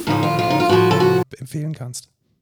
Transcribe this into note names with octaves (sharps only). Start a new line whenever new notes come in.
A2 F3 D#4
F4
F4
D#4
F4
A2 F3 F#4
A4
F#4